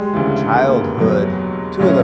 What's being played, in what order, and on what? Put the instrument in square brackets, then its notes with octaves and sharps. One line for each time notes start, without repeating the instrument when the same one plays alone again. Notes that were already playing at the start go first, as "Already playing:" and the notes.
Already playing: [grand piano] G3 G#3
[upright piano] D2 C#3 E3
[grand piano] A#3
B3
A#3
[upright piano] E2 B2 F#3
A#2 F#3 A3 C#4